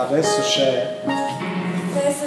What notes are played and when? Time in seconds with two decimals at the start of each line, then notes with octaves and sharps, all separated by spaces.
0.24 G#4 D#5
1.07 C#4 A#5
1.41 F3 F#3 G#3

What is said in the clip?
adesso c'è... Adesso